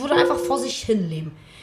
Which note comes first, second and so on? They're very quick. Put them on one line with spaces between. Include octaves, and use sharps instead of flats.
F4 B4 C5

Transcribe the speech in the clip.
würde einfach vor sich hin leben.